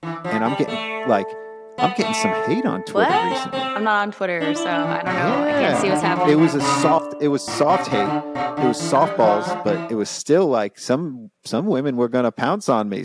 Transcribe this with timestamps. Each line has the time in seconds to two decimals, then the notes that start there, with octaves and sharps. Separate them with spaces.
0.03 E3
0.24 F3
0.46 G3
0.67 A3
1.78 B3
1.99 A3
3.09 B3
3.31 C4
3.53 C4
4.40 D4
4.55 E4
4.70 D4
4.84 E3
5.06 B2
5.28 C3
5.51 A2
5.72 C3
5.87 D3
6.01 E3
6.16 F3
6.37 E3
6.60 C3
7.48 A2
7.69 B2
7.91 B2
8.06 D3
8.35 B2
8.57 D3
8.79 E3
9.01 G3
9.23 F3
9.45 F3
9.66 E3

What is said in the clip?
And I'm getting like, I'm getting some hate on Twitter What? recently. I'm not on Twitter, so I don't know. I can't see what's happening. It was a soft, it was soft hate. It was softballs, Uh-huh. but it was still like some some women were going to pounce on me.